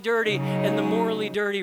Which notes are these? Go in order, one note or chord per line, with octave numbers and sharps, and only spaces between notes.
C#3 F#3 D#4